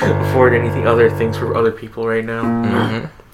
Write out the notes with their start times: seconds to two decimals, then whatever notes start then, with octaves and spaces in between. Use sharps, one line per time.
0.02 G1
2.43 A#2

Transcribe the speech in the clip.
afford anything other things for other people right now. Mhm.